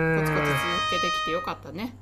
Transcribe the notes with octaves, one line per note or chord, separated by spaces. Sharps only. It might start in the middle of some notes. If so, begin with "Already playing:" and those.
A#3 C#4 E4 D#5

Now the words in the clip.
コツコツ続けてきてよかったね。